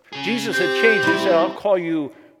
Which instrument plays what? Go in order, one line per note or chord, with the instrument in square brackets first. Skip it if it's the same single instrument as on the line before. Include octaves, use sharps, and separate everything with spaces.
[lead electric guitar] C#3 G#4
[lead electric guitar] C4 [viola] G4 [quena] G6
[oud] G3 E4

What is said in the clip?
Jesus had changed it. He said, I'll call you